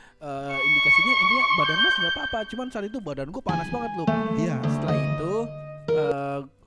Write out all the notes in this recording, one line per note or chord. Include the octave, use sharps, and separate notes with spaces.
C#6
G6
G#5
A3
D2
D#5
A#4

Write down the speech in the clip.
eh, indikasinya intinya badan mas nggak apa-apa cuman saat itu badan gue panas banget loh Iya. setelah itu eh,